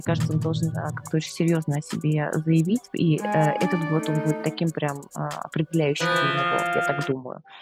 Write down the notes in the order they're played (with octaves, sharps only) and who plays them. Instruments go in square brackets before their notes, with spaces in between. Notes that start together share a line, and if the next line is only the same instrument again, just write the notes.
[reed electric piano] G2 A#2 D#3 E3
[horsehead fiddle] G#3 G#5
D4 D5
A3 D#4
[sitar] E3 F3 [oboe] B4
[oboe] F5